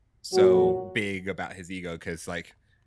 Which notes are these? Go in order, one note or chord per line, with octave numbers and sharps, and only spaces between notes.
A#2 F#3 F#4